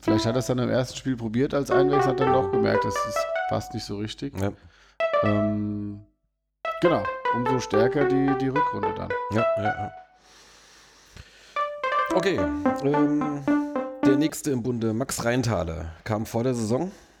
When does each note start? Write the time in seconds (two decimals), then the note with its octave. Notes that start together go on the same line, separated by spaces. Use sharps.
0.08 E4
1.71 F#4
1.93 G4
1.99 F#4
2.21 A4
2.27 G4
2.53 G4
2.75 B4
2.96 D5
3.16 E5
3.36 F#5
5.00 E5
5.13 D5
5.26 E5
6.65 E5
6.85 C5
7.05 C5
7.25 B4
7.46 A4
7.74 G4
8.01 F#4
8.28 G4
8.56 B4
8.83 A4
9.10 B4
9.38 E5
9.65 F#5
11.56 D5
11.84 C5
11.92 D5
11.99 C5
12.11 E4
12.38 D4
12.66 C4
12.94 D4
13.21 C4
13.48 D4
13.76 C4
14.03 D4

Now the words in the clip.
Vielleicht hat er es dann im ersten Spiel probiert als Einwechsel, hat dann Mhm. doch gemerkt, dass es passt nicht so richtig. Ja, Ähm, genau, umso stärker die, die Rückrunde dann. ja, ja. ja. Okay, ähm, der nächste im Bunde, Max Reintaler, kam vor der Saison